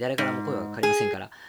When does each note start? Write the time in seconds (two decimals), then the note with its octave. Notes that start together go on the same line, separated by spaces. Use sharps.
0.18 G#2
0.83 G#4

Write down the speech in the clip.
誰からも声はかかりませんから、